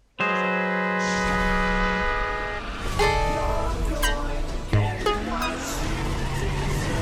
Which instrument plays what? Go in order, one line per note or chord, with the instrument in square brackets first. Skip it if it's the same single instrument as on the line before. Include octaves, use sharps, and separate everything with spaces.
[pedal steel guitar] F#3 C5 [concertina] G#4 D#5 [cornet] B4
[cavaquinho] G#4 A4 D5 D#5
[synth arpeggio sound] A#5 B5 G6 C7
G#2
G#4
D#6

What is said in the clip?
No sabía.